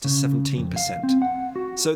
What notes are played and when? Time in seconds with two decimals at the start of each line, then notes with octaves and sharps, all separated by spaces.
0.04 C#3
0.57 F2
0.76 F5
1.03 C4
1.22 F#5
1.56 F#4